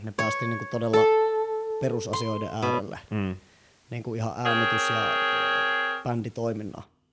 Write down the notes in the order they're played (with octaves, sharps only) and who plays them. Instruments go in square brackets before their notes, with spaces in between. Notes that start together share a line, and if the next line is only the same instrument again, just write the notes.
[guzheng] C#5
A4
C6
B2
[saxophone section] C4 G#4 A#4 C#5